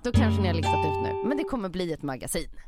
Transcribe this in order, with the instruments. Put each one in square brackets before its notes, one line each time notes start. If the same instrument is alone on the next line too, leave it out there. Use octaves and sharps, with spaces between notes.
[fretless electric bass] F#2 A3 [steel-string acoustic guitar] C#3 G3 A#4
[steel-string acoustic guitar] G4 E5 A5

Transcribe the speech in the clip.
Då kanske ni har listat ut nu, men det kommer bli ett magasin.